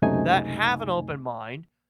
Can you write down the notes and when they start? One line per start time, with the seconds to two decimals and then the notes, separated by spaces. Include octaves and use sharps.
0.02 C#2 F#2 C3 A3 D#4 G#5